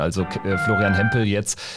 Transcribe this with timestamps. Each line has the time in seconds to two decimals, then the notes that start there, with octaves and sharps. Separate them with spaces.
0.20 G3 B3 D4
0.51 D#3 F5
0.84 G#3 B3 D4 G5